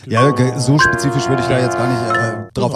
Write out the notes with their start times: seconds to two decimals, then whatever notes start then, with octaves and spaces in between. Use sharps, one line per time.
0.17 B1 G#2 B2 C#6
0.79 F#2 F4 C6 G6 G#6
2.10 E6 A6